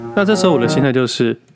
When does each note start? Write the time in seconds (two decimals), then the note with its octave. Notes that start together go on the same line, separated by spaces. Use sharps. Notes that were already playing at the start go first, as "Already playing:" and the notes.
Already playing: A#2
0.32 F#3
0.64 D#3